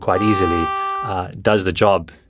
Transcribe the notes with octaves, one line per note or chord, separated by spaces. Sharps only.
G4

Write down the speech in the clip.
quite easily uh, does the job